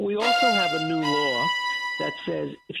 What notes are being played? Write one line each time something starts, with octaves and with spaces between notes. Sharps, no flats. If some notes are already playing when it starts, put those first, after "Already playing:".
F5
B5